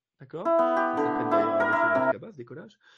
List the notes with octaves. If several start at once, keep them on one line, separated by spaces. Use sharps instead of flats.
E4
B3
G4
D3
E4
A#4
E4
C3